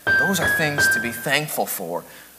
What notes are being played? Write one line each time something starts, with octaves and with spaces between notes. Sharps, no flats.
G6
G#6
G6